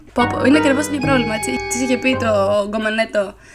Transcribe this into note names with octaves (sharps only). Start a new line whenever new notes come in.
G#1 G2 G3 D#4 F#5 A#5 C#6
A#4 B4 A#5 F6
A1 D#3 A#4 G#5 C#7 D#7
G4
G2 G#3 C5 G5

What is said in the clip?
Πω, πω, είναι ακριβώς το ίδιο πρόβλημα, έτσι. Της είχε πει το γκομενέτο